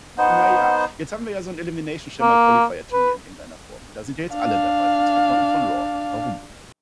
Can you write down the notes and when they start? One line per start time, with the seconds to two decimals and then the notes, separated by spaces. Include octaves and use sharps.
0.18 B3 D#4 C5 F#5
2.21 A#3
2.93 B4
4.34 D4 F5